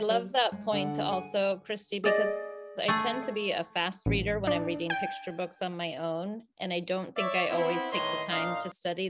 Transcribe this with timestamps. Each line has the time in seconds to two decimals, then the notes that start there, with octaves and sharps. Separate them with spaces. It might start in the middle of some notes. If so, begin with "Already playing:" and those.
0.52 G#3
0.73 D3 F#5
1.10 G#4 F#5 G#5
2.04 G#4 D5 D#5
2.88 A3 G#4
4.06 A1
4.47 D4
4.90 G5
7.16 C#5 D5 E5
7.49 B3 C4 E4
7.92 A2 D#3 B4 C#5 D#5 C6
8.31 A#2 D4 D#4 F5